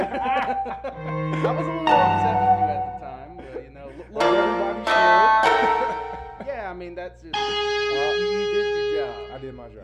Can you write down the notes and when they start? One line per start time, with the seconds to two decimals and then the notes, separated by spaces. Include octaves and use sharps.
0.01 G5
0.92 D#3 C5
1.87 G2 E3 F#3 B4 F#5 A5 A#5
4.20 F3 A#3 D5
4.87 A3 D4 D#5 E5
5.43 A4 A#4 F#5 G5
7.34 G#4 G#5